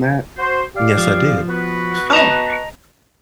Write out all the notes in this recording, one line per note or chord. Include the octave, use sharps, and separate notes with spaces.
F#4 C5
G4 D5 F5
F3
B3 F#4 B4
D#5 A5 A#5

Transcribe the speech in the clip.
that? Yes, I did. Oh,